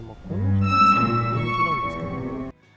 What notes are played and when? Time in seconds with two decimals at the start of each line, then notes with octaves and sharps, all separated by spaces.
0.27 G2
0.68 E6
1.01 A#2
1.39 C#6
1.81 E2
2.10 C3